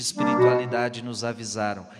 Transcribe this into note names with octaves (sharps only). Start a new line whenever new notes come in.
G3 A#3 D4
B2 F#4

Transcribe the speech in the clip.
espiritualidade nos avisaram.